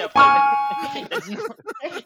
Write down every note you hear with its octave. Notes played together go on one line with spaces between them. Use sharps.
G#5 C#6 F6